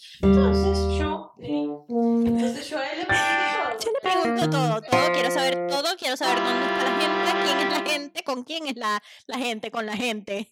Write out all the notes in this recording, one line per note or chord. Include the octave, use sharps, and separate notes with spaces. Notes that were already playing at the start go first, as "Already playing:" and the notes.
D#2 G3 F5
D3
A#3
D4 G5 A6
F#4
A#3
D#3
F3
G3 E4 F4